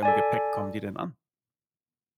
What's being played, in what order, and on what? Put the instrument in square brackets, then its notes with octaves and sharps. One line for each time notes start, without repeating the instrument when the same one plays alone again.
[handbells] G#5
D5
A4